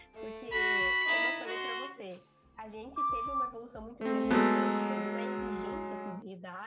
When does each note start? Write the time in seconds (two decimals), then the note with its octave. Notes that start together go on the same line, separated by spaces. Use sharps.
0.14 A3
0.52 F#4 B5
1.04 D#4 E4
1.46 F#4 C6
2.96 D6
4.01 A3 C4
4.30 F#3 G#3 A3 B3